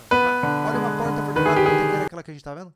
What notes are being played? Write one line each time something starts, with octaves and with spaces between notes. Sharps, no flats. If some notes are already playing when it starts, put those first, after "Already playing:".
B3 B4
D3
G#3
D3
D#3 B4
G#4
G4
D#3 G#4